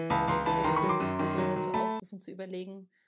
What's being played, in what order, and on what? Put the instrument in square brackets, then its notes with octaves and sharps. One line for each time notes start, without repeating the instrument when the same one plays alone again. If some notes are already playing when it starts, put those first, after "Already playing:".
Already playing: [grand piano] E3
C#2 A5 B5
C#2 A#5 C6
E3 A5 B5
D#3 A#5 C6
B5 C#6
F#3
C6 D6
F#2
D#3
F#3
F#3
A3 A5 B5